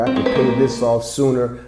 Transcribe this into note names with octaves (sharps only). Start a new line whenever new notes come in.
C4
G#3
B4
A#3